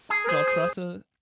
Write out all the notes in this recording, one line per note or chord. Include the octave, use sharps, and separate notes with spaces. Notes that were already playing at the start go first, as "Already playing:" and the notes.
G#4
A#4
G#4 C5
G#4